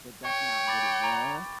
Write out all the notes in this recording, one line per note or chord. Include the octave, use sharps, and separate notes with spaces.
C#5 G5 C#6
B5 D6 A6
A#5